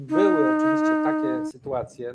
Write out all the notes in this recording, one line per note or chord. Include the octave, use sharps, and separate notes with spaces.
D#4